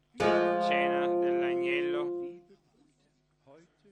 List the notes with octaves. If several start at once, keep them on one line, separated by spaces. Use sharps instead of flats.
F3 G#3